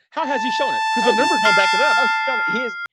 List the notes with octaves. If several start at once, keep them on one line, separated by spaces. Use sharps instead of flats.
A5
F6 C7